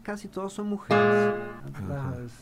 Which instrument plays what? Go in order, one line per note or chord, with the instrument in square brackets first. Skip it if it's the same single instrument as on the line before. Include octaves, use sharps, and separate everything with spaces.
[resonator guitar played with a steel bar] A#2 G#3